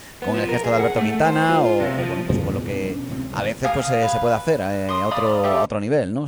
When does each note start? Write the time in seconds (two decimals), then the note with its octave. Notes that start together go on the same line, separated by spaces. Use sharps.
0.22 B3
0.34 F3
0.49 A#4
0.64 G#4
0.80 F#5
0.98 A3
1.26 C5
1.49 F4
1.80 C3
1.98 F3
2.29 F#2 A#2
2.46 B2 E3 F3 G#3
2.68 D#1 C2 D4
2.85 E1 C#4
3.09 C#2 C3 A#3 C4
3.32 D#1 G#1 D#2 A#2
3.64 F5 G#5 D#6
4.02 B4
4.89 C6 D#6
5.11 D5 F5 B5 D#6
5.44 G4 A4 E5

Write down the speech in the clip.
con el gesto de Alberto Quintana, o, o, bueno, pues con lo que a veces pues eh, se puede hacer eh, a otro a otro nivel, ¿no?